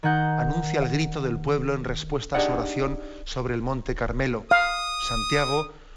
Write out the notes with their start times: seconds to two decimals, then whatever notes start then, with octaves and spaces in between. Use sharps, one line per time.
0.03 D#3 D#4 F#5 G6
2.34 D4 D#4 G4 G#4 D5 F#5
4.51 F5 D#6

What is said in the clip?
anuncia el grito del pueblo en respuesta a su oración sobre el monte Carmelo. Santiago